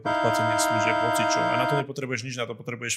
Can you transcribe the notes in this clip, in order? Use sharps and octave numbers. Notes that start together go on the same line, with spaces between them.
D#4 E4 F5 G6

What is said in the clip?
predplatenia služieb, hocičo. A na to nepotrebuješ nič, na to potrebuješ